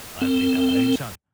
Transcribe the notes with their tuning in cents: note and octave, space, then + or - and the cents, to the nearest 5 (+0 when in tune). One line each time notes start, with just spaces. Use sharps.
C4 +0 A#4 -40